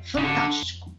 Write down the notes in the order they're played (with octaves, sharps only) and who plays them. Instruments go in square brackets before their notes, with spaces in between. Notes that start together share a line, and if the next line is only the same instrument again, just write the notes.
[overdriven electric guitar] C#3
D3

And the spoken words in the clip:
fantástico.